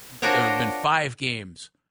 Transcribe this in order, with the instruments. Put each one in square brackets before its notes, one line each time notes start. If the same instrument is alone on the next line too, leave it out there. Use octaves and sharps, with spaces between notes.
[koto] D4 F4 F#4 A#4 C5 C#5